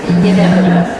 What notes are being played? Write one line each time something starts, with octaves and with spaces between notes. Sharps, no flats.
F3
F#3
F3
F#3
F3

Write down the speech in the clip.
jeden dotaz.